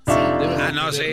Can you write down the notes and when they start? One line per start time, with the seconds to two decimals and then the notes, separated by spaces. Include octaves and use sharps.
0.07 F1 D4 D#4 F4 E5 C#6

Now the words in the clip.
sí. ah, no, sí.